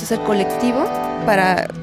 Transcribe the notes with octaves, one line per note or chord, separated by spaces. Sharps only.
A3 B3 D4 G4 A4 D#5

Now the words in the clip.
a hacer colectivo para